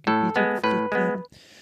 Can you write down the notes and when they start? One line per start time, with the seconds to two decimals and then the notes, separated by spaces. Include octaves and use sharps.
0.07 A2 A4
0.36 G#3 B3
0.64 A2 B4
0.92 G#3 B3